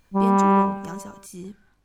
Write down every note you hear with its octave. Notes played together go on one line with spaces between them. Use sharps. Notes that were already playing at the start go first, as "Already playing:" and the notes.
G3